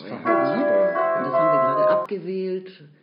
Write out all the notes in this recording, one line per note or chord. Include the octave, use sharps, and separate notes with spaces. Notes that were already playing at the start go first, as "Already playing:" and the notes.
G3 E4 F#4
D5
F#4 C5 E5 F#5
E5 C6
D#5